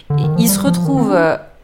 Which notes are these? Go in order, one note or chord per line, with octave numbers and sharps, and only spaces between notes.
D3
D#3
F3
G3
F3
D#3
C4
D4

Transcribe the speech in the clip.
il se retrouve...